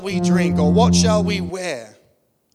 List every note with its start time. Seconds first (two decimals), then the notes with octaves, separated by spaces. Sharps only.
0.13 F3
0.55 F2